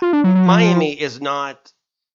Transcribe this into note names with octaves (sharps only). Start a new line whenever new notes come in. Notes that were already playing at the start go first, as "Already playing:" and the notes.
F4
D4
F#3
F#3
F3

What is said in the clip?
Miami is not